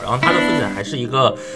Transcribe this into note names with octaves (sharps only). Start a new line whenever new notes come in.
B3 D4 E4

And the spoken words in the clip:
然后他的父亲还是一个